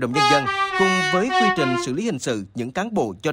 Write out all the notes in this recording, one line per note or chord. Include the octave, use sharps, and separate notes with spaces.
G#4
G4
F#4
F#4
F4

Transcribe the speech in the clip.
đồng Nhân dân, cùng với quy trình xử lý hình sự những cán bộ cho